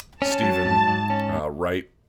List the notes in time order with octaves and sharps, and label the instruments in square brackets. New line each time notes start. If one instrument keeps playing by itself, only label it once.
[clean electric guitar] C#4 [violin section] A5
[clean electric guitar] F#3
G#2
G#2
C#4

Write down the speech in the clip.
Stephen uh, Wright,